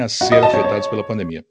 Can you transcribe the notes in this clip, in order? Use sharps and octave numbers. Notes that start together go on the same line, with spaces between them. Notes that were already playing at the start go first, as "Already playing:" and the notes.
F#4
D#5
A5
C#5
C#5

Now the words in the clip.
a ser afetados pela pandemia,